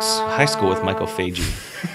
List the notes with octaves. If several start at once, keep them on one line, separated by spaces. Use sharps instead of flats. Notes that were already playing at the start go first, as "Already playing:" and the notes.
Already playing: A3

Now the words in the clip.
high school with Fagey.